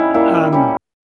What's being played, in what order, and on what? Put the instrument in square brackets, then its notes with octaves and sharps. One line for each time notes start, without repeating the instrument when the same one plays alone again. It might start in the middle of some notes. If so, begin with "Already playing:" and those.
Already playing: [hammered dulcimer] G3 C#4 [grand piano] D#4 E4
[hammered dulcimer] A#2 [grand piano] E4
[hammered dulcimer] G3 C#4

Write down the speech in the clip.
um,